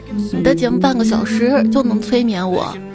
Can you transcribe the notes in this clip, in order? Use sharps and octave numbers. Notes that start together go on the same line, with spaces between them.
G#3
E3
F#3
A3
A3
A3
G#3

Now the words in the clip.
你的节目半个小时就能催眠我。